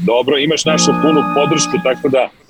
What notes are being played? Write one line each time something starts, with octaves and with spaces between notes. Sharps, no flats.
F3 A#3 D4 G#5 D#6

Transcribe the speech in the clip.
dobro, imaš našu punu podršku, tako da,